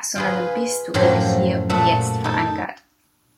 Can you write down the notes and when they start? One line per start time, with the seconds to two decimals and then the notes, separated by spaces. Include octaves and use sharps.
0.16 F4 G#4 B4
0.94 F#2 A2 F3 F#3 G4 C6
1.70 A#2 A3 A4 F#5
2.24 D#4 A4